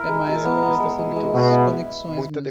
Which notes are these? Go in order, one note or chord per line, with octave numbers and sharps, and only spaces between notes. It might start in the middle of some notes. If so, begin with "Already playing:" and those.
Already playing: E4 A#4
G#3
A#4
B3
B3
G#3
G#3
G#3
B2 G#3
E4